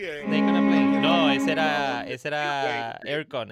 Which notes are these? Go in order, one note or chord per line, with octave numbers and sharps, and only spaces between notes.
G#3 C#4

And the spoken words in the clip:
Eh, Snake on a Plane. No, ese era, ese era Aircon.